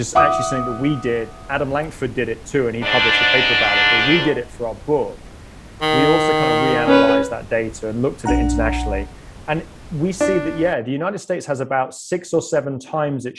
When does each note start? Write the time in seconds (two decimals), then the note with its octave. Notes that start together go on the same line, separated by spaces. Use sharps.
0.15 E5 F#5 D6 D#6
2.83 G#2 D4
5.82 D#3
6.87 C#4 B4
8.25 A#1 D4 F#5 A#5
10.21 D4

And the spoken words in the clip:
is actually something that we did, Adam Lankford did it too, and he published a paper about it, but we did it for our book. We also kind of reanalyzed that data and looked at it internationally. And we see that, yeah, the United States has about six or seven times its